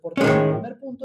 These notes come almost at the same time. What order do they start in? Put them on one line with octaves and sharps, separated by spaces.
C#4 G#3 D#3 A2